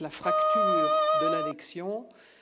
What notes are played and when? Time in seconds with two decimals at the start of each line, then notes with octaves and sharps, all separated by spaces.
0.25 D#5